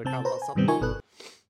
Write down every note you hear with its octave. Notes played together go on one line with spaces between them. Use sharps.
C3 C4 A5
B4 C5 A#5
G#5
G#2 C3 D#3 G3 B3 C4
D#4 F4 A#4 G#5 C#6
G1 B2 A4 B4 F#6